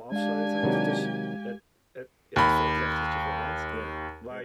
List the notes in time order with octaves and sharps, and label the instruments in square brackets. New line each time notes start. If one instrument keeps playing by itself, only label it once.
[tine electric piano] G#3 F5 [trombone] D4 [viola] G4 G#5
[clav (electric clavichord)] C3 D#3 F#3
[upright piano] D#2 B5